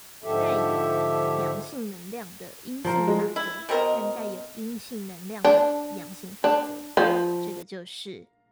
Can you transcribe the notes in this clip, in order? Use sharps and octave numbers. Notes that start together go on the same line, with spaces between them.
G#2 D3 F3 G4 A4 E5
F3 A#4
G#3
E4
B2 C4 A#4 D#5
D4
D4
F3